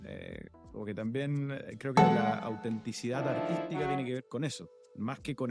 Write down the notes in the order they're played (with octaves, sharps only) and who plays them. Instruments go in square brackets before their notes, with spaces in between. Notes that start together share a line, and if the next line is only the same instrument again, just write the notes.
[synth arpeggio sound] E3 F#3 [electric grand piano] G#3 F#5 [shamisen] A4
[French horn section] D2 D#3 F3 D4 E4
F#3